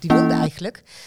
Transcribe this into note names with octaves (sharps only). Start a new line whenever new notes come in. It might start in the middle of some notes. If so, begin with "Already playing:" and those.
E3 A#3 C#4 E4